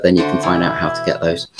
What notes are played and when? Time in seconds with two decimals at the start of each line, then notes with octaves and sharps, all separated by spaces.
0.17 D3 D4 F#4 C5 E5
0.43 B2 E3 E4